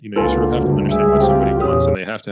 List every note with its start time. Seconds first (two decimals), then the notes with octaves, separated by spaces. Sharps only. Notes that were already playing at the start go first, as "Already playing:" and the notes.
0.16 C#2 D3 A#3 F4 A4 B4 G#5
0.58 D2 G2
0.89 G#4 E5
1.20 C4 F4 G4
1.60 E2 A#2 C#3 G4 D#6